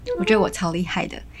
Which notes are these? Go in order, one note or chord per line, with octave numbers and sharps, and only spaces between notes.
B4
F4
A4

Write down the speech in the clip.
我觉得我超厉害的。